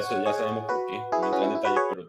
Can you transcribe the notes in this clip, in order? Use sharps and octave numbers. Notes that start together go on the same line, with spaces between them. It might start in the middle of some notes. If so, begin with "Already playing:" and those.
Already playing: C#5 F#5
G#4 C#5
F#4 B4
E4 G#4
F#4 B4
C#4 F#4
E4
E4
F#4 B4
G#4 C#5